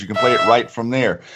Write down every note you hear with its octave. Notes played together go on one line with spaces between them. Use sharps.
E5